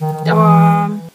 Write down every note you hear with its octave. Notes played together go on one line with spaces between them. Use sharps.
D#3
D#3
E3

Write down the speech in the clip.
Ja. Og